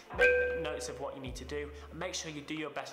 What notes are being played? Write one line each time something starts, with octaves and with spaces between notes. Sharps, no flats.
B4 G6 D7 D#7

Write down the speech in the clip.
Make notes of what you need to do and make sure you do your best